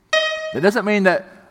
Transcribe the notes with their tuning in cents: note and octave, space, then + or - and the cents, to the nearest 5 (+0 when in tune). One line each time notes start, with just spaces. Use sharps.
D#5 +20